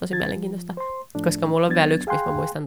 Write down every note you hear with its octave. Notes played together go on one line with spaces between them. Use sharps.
D#3 G#6 A6
F3
C5 C6
A2 F3 A3 D4
F#3 B3 D4 G#6 A6
G#4 F5 G5 G#5 C6 F#6